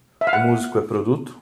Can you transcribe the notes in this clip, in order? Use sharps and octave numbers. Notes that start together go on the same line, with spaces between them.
E5
F5
F#5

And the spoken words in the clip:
O músico é produto